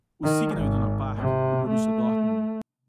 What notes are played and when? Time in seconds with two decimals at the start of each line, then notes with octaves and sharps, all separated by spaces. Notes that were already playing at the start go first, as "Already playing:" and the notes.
0.23 D#3
0.56 G#1
1.18 C3
1.68 A3